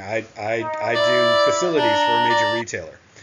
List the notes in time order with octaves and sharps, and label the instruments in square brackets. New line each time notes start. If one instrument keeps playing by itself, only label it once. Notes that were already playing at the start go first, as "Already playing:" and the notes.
[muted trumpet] D#4
[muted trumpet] E4 [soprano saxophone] D5
[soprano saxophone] D4 [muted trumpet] A#5
[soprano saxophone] D5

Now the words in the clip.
I, I, I do facilities for a major retailer.